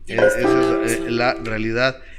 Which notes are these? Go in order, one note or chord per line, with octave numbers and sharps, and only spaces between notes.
C5 C#5
E4 G4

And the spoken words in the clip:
esa es la, eh, realidad.